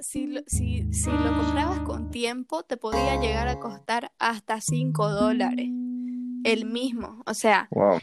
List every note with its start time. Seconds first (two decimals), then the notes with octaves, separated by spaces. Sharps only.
0.16 D4
0.52 D#2 G#2
1.04 D4 D#4
2.93 C#2 C#3 C5
4.69 D#3
5.20 B3